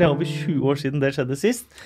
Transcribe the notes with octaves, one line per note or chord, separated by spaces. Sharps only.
D3 E3